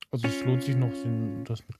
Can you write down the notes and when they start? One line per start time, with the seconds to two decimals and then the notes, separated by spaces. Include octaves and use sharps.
0.24 C#4 F4 C#5